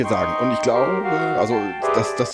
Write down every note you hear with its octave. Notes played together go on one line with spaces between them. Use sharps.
D#4 G5 C6 C#6
G4 A#4 C5
F#4 F5
G5 A5
G4 G#4 B4 C5 D5 E5
D5